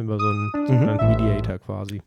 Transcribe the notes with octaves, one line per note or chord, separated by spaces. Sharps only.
D#6
D4
A1 E5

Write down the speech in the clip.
über so einen Mhm. sogenannten Mediator quasi.